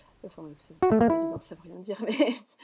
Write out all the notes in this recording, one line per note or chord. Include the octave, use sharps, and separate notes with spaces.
F#4
A3
A#3
E4